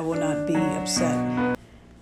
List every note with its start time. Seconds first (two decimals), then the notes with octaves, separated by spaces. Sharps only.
0.12 D4
0.55 F#3
0.96 B2
1.37 B3